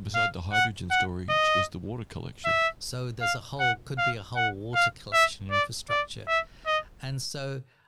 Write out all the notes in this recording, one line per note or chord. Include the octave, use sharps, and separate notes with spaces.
F5
F#5
F#5
D#5
E5
F5
F#5
F5
F#5
F5
E5
D5
D5
E5
D#5